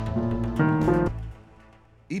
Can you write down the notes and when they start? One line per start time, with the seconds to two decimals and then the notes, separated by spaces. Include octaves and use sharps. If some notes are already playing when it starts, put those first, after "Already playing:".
Already playing: A2
0.16 A#2
0.59 D#3
0.88 F3